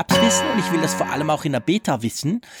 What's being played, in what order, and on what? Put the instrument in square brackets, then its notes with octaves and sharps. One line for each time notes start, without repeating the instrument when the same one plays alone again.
[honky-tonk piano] F#2 C#5 F#7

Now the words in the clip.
Apps wissen und ich will das vor allem auch in der Beta wissen.